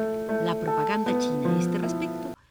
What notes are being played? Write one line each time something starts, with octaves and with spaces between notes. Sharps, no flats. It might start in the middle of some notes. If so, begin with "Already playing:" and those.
Already playing: A3
A3
A4
B3
F3
E4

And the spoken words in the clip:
La propaganda china a este respecto